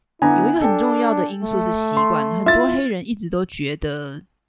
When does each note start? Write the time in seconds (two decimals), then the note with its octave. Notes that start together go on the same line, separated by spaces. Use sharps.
0.22 D3 B3 E4 G#5 A#5
0.61 D4 A4 G5
1.43 A3
1.97 C6
2.46 E4 F4 E5 A6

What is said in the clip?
有一个很重要的因素是习惯，很多黑人一直都觉得。